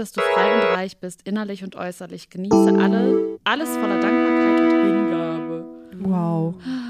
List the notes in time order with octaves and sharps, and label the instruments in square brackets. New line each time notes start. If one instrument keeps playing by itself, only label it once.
[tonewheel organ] G#4 A#4 B4 C#5 E5
[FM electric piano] G3 E4 G4 A4
[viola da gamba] B3 E4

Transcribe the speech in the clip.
dass du frei und reich bist, innerlich und äußerlich, genieße alle, alles voller Dankbarkeit und Hingabe. Wow.